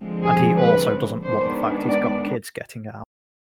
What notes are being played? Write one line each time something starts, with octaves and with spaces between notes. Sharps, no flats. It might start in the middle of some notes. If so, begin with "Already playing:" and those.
Already playing: D3 F3 G#3 C4
G#4
B4
D#3 G#3 B3 D4 C5
D5